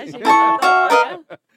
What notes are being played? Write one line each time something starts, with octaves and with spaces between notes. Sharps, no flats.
E4 A4 A5 C#6
F#4 E5 F5
A#4 B4 D#5 F5